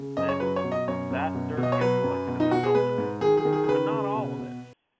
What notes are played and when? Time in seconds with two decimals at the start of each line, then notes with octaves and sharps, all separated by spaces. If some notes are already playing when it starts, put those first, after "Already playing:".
Already playing: C#3
0.17 F#2 D#5
0.29 C#5
0.40 F#3 B4
0.56 C#5
0.64 B2
0.72 D#5
0.88 F#2 C#5
1.11 F#2
1.34 B2
1.57 B2
1.63 D#5
1.72 C#5
1.81 F#3 B4
2.04 F#2
2.27 B2
2.40 D#4
2.51 B2 F#4
2.63 G#4
2.75 G#3 B4
2.98 G#2
3.21 D#3 G#4
3.37 G#4
3.45 D#3
3.53 G#4
3.64 G#4
3.68 C#3 B4
3.92 C#3
4.15 B2
4.38 B2